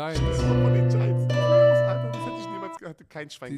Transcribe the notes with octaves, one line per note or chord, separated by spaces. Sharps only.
C2 E3
B2 F3 D4
E4 D5
E4